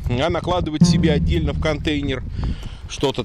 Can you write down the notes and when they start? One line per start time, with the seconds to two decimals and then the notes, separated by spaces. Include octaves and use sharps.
0.81 D#1 F3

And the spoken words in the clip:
а накладывать себе отдельно в контейнер что-то